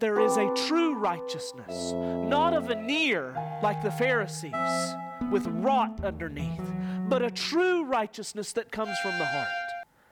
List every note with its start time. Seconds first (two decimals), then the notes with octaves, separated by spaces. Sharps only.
0.16 C4 A4 B4 D6
1.68 F2 E5
3.35 D#3 F5 G#5
4.53 F3 C4 E5 G#5
5.21 B3
5.45 A3
5.98 D#2
6.39 E3
6.58 F#3
8.86 F5 G5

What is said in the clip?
there is a true righteousness, not a veneer like the Pharisees with rot underneath, but a true righteousness that comes from the heart.